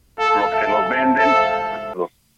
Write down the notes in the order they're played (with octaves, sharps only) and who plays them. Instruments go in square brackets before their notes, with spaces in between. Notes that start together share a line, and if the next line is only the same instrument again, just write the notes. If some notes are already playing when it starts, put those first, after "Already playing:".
[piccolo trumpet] A4 [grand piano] F5
[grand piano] F5
[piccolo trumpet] A4 [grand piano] E5
[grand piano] F5
A5
C5
[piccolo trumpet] A4 [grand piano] E5
[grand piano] F5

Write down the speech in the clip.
los que los venden, pues los,